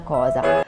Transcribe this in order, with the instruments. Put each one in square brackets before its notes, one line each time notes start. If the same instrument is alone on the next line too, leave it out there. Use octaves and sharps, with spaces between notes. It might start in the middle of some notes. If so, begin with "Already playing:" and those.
[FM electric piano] E5
[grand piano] E3 B3 E4 G#4 [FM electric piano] C#5